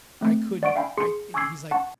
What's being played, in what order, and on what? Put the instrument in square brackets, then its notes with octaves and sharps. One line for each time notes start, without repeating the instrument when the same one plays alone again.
[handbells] A3 C4
D5 F#5 C#6 D7
E5 F5 G5 G#5 B5
G#4 C6 C#7
G#5 C#6 D6 E6 G#6 C7
F#5 A5 C#6